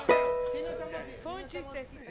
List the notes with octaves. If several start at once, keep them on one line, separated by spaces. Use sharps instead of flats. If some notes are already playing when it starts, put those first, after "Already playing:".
B4 D#5 E5